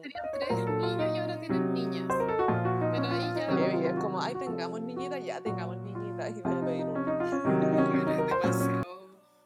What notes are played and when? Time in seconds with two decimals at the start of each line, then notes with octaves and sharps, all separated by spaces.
0.15 F5
0.24 D#5
0.33 C#5
0.42 C5
0.50 A#2 F#3 A#4
0.67 A4
0.83 F4
0.99 D#4
1.49 C3 F#3
2.10 C5
2.20 A#4
2.29 A4
2.39 F#4
2.48 A#2 F3 F4
2.65 F#4
2.81 D#4
2.98 C#4
3.11 F4
3.23 F4
3.36 D#4
3.48 C3 D#3 F#3 C#4
3.60 D#4
3.73 F4
3.84 F4
3.97 F#4
4.34 F#4
4.46 C3 F3 A4
4.96 F#4
5.46 A#2 F#3 F#4
5.95 F4
6.45 C3 F3 F4
6.62 D#4
6.79 D#4
6.95 C#4
7.07 D#4
7.20 F4
7.32 C#4
7.44 C3 D#3 F#3 D#4
7.61 D#4
7.73 D#4
7.78 C#4
7.94 C#4
8.07 D#4
8.18 A#4
8.31 C5
8.44 A#2 F#3 C#4
8.60 C#4